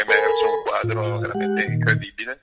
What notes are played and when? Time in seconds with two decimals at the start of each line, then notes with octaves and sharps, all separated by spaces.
0.08 A4 A#4 G#5 B5
0.84 A2 F4
1.34 G#3 G4 F#5
1.67 A#2 D#3